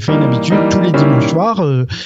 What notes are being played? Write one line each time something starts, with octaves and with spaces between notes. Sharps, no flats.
E3 G3 A#3 D#4
E3 G3 A#3 D#4
D#3 G3 A#3 C#4 E4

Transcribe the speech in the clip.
fait une habitude tous les dimanches soirs, euh,